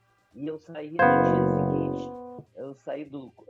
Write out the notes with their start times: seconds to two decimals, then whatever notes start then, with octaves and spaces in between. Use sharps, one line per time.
0.99 F#1 B3 C5 F5 G#6